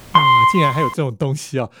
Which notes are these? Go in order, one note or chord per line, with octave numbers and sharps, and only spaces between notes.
C6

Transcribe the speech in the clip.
哇，竟然还有这种东西哦！